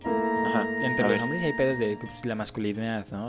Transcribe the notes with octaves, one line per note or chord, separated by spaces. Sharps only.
A3 A#3 E4 A#5